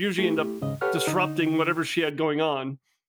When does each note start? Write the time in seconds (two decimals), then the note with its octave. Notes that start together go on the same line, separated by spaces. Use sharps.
0.18 A3 E4 G4
0.61 D#2 G#2 C#3 D#5
0.81 G4 A4 B4 C#5 F#5 F6
1.07 D3 D#4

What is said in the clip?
usually end up disrupting whatever she had going on.